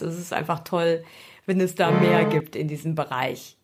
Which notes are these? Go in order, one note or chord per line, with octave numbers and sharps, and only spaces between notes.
D3 D#3 G#3 F4 A4